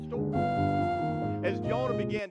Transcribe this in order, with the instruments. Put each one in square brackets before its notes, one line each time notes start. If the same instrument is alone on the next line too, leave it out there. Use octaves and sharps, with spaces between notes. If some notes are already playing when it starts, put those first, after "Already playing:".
Already playing: [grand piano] D#2
D3 G#3
[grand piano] G1 [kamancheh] F5
[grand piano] G2 D3
F2
D#3 A#3
G#2
F3 A#3
[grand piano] C2 [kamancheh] D#5
[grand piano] A#2 G#3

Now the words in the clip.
story. As Jonah began